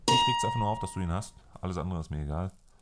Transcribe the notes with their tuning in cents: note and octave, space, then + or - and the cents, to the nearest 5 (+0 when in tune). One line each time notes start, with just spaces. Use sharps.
A#5 +20